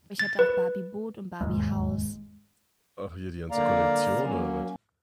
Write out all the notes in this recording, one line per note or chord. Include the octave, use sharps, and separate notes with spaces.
A6
B4
E1 D#2 G#2 G#3
D3 A#3 D5 F5 A#5
F#3 A#3 C#4